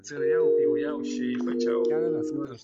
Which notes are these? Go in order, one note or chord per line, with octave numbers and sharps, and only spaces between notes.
F#4 A#4
D4 G#4
D4 G#4
B3
B3
F4
A#4
F#4 G#4
D#4
D#4